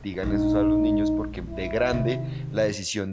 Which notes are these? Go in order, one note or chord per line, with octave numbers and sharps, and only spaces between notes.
A#1 G#3 D#4
E4
C3 D#3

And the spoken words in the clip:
digan eso a los niños porque de grande la decisión